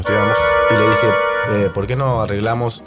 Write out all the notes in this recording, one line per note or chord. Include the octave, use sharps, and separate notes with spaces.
A#4 B4 D5 C#6